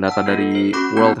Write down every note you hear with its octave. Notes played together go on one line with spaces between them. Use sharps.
F#5 A5 E6
A#3 F4 A4
C5 C7
C#4 F#4 B5 C#6 D6
A3 B3 C#4 F#4 F#5 G6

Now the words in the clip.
data dari World